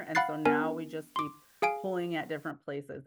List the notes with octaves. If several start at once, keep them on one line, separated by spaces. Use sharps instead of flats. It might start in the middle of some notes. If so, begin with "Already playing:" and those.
F5 F#5 B5 F#6 A6 C7
B3 D4 A#4 G#5
C6 D6
G#4 F5 G#5 D7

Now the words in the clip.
And so now we just keep pulling at different places.